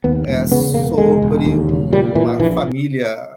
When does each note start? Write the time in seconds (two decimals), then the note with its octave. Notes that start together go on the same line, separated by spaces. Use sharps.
0.04 D#2 B3
0.28 E1
0.52 C#3 B3
0.74 E1 A#3
0.98 E1 G#3
1.22 E1
1.45 D#2
1.69 E1
1.93 A#2 G3
2.15 A#2 E3
2.40 A#1 E3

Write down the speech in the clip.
é, sobre uma família,